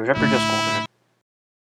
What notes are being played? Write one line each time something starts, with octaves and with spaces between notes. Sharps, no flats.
A2 D3 E4